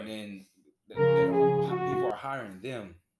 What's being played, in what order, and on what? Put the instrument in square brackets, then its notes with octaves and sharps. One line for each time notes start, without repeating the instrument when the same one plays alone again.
[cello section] C#3 F3 A#4
G#4
F#4